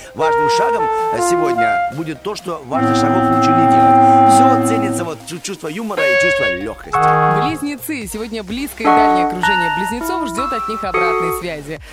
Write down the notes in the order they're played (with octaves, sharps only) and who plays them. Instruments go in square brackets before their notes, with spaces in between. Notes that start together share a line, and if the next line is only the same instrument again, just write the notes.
[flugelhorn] A#4
A4
F4
F5
[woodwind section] A2 B3 C4
[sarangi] C#5
[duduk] D#3 [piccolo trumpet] G#4 [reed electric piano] F#5 C#6 E6
[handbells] D4 A4 D#5 F#5 C#6 C#7
A5 A#5 F#6 A#6
E4
C#6 E6
F#4 A4 D#6 C#7